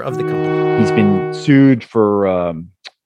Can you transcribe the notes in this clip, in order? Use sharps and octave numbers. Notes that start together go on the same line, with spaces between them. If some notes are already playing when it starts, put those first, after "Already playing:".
D#3 F#4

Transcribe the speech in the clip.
of the company. He's been sued for um,